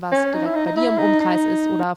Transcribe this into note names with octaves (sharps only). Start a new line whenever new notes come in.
C#4
D#4
E4
D#4
D#4
E4
D#4
D#4